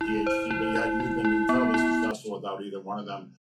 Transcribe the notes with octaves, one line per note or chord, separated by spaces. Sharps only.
E4
C5
E4
E4
E4
E4
B3
E4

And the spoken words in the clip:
a PhD, but yet you've been incredibly successful without either one of them.